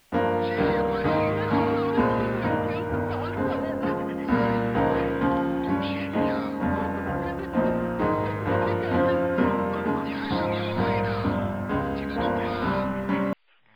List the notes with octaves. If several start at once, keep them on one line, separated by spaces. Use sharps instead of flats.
G2 F3 A#3
C#2 C3 D#3 G3 A#3
G#2 D#3 A#3 D#4
D#2 D#3 A#3 C#4
C2 A#2 G#3 C4
G2 D#3 A#3 D#4
G1 G2 D#3
F1 F2 C#3 G#3 C4
D#2 C#3 F3 G#3
C2 A#2 G3 A#3
C#2 C#3 F3 A#3 D#4
D#2 C#3 F3
G2 G3 C#4
D#2 C#3 G#3 C4 D#4
F1 F2 C#3 G3 C#4
C#2 C#3 F3
A#1 A#2 F3 C4 D#4
G#2 D#3 G#3 D#4
G2 F3 A#3
F2 C#3 F3 C4
F2 C3 G3 A#3
D#2 C#3 G#3 D#4
G#2 F3 C4 D#4
A#1 G#2 G3 A#3
G1 F2 C3 G3
C#2 C#3 G#3
G1 G2 F3 A#3
C2 C3 G3
C3 G3 C#4